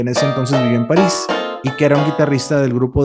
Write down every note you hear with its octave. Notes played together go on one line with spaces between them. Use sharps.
A#3 G4 D5 D#5
A4 D#5 E5
E4 F#4 A#4 D5 G#5
A#3 C4 D#4 F4 A4
A4
B3 C#4 D#4 F5